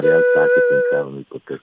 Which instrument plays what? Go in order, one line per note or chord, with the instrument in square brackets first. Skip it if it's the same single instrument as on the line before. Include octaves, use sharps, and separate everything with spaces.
[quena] B4